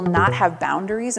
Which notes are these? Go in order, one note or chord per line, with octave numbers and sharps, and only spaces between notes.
F3
G2
B2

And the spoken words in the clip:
not have boundaries